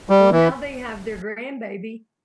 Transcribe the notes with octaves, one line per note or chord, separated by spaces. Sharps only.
G3
E3